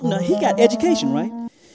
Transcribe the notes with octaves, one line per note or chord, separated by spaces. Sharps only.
E3
F3
G#3
G3
G#3
A3
A3
A#3
A#3